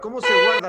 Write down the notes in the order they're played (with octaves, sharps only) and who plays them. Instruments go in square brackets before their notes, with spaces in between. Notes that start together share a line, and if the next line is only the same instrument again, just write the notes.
[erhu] B4